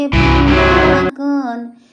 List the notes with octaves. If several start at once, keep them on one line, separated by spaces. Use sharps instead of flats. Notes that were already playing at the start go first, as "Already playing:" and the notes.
C2 G2 E3 F#3
D2 C3 F#3